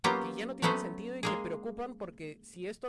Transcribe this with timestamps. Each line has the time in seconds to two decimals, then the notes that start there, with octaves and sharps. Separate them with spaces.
0.04 F#3 A#3 B3 C#4 F4 G4
0.62 F#3 A3 B3 C#4 B4 C5
1.23 G#3 A#3 G#4